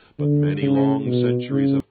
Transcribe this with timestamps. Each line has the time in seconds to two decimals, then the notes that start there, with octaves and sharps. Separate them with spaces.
0.19 D3
0.62 C#3
1.06 B2
1.50 C#3